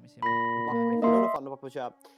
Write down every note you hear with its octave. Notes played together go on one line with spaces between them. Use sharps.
A#2 B5 A#6
A#3
A#3 D#5 E5 C6